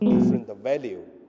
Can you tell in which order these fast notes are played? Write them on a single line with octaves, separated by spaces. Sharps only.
G#3 B3 F#3 A#2